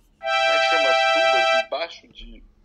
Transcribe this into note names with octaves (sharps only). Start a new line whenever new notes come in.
E5 G5